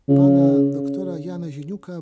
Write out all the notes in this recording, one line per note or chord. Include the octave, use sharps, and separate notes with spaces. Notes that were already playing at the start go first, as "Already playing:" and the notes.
C#3